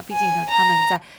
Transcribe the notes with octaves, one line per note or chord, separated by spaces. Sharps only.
G#5
A#5